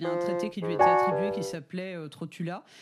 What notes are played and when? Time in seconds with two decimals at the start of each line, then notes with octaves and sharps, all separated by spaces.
0.04 F3
0.62 G#2
0.79 F#4 D5 G#5 A5
1.11 G2